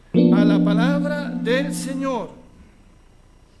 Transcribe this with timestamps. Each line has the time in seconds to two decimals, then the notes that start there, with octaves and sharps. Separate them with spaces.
0.14 F3 A#3 B3 D4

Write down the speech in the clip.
a la palabra del Señor.